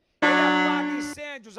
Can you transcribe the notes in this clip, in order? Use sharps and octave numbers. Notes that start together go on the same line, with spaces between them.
F#3 D4